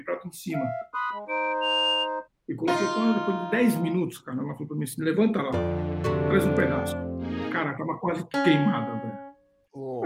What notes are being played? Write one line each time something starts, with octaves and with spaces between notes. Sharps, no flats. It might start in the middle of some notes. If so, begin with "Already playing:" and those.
E5 F5
B5 C6 D#6 F#6
G#3
D#4 C5 D7
F7
D#4 F4
F2 D3 F4 D5
C3 A3 D4 F#4
A#3 D#4 G#4
C#4